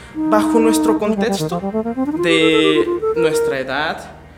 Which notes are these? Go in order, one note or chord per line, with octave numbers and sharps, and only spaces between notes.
D#4
A3
G3
G3
D#3
F3
G3
A3
A#3
C4
D4
D#4
F4
G4
A4
A4
G4
F4
F4
A4
A#4
A#4